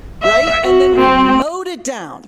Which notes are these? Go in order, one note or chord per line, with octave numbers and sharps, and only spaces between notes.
E5
F#4
C4